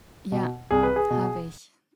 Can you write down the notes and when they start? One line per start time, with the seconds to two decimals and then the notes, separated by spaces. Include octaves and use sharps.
0.32 B2
0.71 C2 G#4
0.83 B4
0.96 G#4
1.10 B2